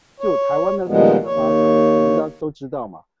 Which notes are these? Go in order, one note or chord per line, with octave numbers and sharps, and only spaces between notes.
C#5
A#2 D#3 F3 G3 G#3 B3
D#2 C#5